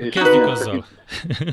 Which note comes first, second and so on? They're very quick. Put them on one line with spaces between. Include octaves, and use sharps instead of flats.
F#4 D#4 B4